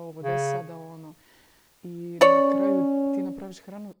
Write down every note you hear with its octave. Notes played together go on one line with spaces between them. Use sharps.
C#3
C#4 C#5 D5